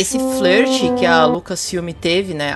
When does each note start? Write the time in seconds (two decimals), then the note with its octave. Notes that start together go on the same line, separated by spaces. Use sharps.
0.13 C4
0.80 B3